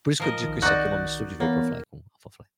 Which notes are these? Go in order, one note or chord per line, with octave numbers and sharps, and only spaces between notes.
F3 A#4 D#5
B1 D#3
D#4 F#4 D5 F#6
E3 A#3 B3 C#5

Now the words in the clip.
Por isso que eu digo que isso aqui é uma mistura de Vaporfly com AlphaFly,